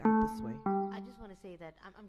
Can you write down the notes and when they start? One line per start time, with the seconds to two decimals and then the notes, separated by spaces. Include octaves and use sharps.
0.05 A3
0.66 G3